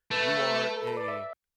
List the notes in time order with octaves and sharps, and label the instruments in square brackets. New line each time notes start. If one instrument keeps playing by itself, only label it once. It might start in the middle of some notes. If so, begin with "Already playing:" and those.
[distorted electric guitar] A3 [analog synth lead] B4
[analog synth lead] A4
B4
D5
E5